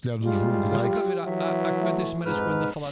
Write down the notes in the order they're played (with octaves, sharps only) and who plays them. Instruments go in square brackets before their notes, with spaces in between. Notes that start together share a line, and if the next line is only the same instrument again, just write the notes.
[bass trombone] G3 [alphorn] G#3 [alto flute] F4
[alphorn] G4
[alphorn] E3 [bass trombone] F#3 [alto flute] E5
[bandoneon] A3
[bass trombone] F2 [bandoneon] G#2 B4 F6 [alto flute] D#4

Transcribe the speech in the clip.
calhar dos roguelikes. Mas ver, há, há, quantas semanas que eu ando a falar